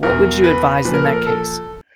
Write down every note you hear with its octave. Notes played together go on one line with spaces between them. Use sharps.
E2 B2 A#4
B4
A#2 F3 B4
A#4
A4
A#4
A4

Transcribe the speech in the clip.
What would you advise in that case?